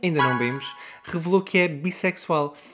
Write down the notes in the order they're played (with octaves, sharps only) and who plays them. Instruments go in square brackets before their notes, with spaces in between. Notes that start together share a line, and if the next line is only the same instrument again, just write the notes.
[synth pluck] G#5 B5 C#6 F6 F#6 G#6